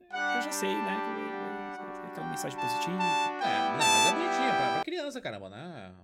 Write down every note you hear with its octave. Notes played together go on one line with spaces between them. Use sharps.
G3 D4 G4 F#5
A5
F#5
G3 D4 F#4
G5
A5
A5
G3 B3 E4 G4 G5
A5
G5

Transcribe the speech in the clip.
que eu já sei, né, que vai, vai ter aquela mensagem positiva. É, não, mas é bonitinho, pra, pra criança, caramba, né?